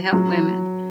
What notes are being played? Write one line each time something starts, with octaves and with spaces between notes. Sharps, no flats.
F#3